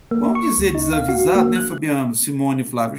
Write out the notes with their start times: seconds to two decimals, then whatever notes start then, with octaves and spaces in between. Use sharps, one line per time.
0.11 A#3
0.35 C#6
0.58 D2
0.75 D#4
0.93 F5
1.09 F#4
1.35 A#3
1.56 F#6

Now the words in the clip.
vamos dizer desavisado, né, Fabiano, Simone e Flávio?